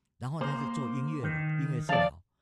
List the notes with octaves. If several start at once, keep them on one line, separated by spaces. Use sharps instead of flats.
A#3 C5
D#3
F3 D5 F5 A5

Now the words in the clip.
然后他是做音乐的，音乐治疗，